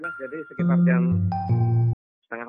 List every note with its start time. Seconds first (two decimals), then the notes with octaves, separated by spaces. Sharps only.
0.04 F6
0.59 F3
1.11 G2
1.32 G5
1.49 A#2